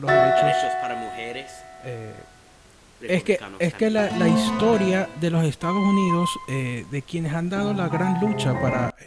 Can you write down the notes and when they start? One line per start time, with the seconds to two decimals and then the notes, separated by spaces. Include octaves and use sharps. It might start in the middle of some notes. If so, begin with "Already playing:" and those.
0.07 F#4 E5 A6
3.98 F#4
4.10 A3
4.28 C5
4.47 B3
4.59 E3
4.73 E4
5.63 C6
7.55 C#2 C#3 G5
7.90 F#5 A5 A#5 D#6
8.23 C3 G#3 A5 C7
8.52 C2 F2 C#5 G5 C6 A#6
8.66 F1 A#1 D5 C7 D#7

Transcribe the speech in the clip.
los derechos. derechos para mujeres eh, es que, republicanos es que la, la historia de los Estados Unidos, eh, de quienes han dado la gran lucha para